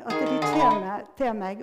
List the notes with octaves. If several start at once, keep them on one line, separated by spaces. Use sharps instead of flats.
D#3 G#4
A4
D3 G#4
D#4
E4
D#4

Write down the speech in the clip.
at de kommer til meg.